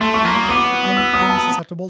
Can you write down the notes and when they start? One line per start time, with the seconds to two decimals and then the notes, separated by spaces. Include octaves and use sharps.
0.01 A3 C6
0.14 C#6
0.25 A#3 C6
0.43 D#6
0.49 B3 D6
0.97 E6
1.14 D#6
1.22 A#5
1.29 A5